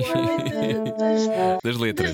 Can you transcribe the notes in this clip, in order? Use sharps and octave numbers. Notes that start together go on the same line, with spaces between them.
E4
A3
A3
F#3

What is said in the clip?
a ordem da- das, Das letras.